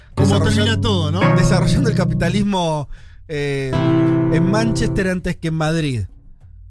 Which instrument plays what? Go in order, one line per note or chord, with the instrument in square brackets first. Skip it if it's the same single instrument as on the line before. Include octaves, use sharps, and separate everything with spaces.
[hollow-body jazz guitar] G2 C#3
B1 D#3 F3 D#4 C#5
[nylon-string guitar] A2 C3 E3 E4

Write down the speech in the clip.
Como termina todo, ¿no? desarrollando el capitalismo eh, en Manchester antes que en Madrid.